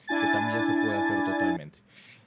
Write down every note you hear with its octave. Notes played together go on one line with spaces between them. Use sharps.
D4 E4 G#5 A6